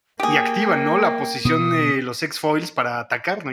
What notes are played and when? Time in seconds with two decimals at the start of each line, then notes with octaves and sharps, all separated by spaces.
0.20 A#3 G4 G#4 G5
1.45 B2 B3 D#6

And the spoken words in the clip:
y activan, ¿no? La posición de los X-Foils para atacar, ¿no?